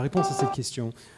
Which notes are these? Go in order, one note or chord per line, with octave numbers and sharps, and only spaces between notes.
G4
G4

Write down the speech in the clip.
réponse à cette question